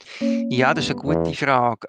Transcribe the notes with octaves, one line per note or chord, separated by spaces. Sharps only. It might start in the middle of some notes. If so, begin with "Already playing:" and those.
A#3 C#4 C#5
G2 D3 B3
E2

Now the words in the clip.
Ja, das ist eine gute Frage.